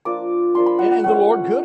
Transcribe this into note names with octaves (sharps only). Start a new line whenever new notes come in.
F3 A#3 D4 F4 D6
F3 A#3 D4 F4 C6
B5
F#5
F#5
F3 A3 C#4 E4 F#5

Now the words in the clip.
And, and the Lord could